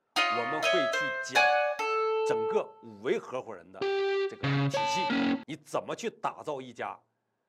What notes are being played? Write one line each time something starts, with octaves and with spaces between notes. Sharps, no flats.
D#4 F4 C#5 D#5
C#5 D#5 E5
C5
C#5 D5 F#5 G#5
A4
G4
C#3
C#5 A5
A#3 C#4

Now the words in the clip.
我们会去讲整个五维合伙人的这个体系，你怎么去打造一家